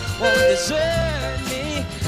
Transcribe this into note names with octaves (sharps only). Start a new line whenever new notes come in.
C5